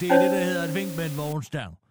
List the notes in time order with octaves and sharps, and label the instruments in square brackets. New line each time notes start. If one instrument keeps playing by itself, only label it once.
[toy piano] C#4 D#4 C5 C#5